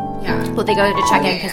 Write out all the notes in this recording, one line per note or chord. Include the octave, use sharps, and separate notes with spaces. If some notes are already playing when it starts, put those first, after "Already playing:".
Already playing: G2 D3 A3 C#4 G5
E2 B2 A3
A5
B5
C#6
B5
D3 G3 C#4 A5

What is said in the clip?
Yeah. Well, they go to check in because yeah.